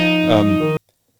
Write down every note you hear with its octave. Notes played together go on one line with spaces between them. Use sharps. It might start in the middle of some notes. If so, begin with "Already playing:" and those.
Already playing: F3 D#4
D#3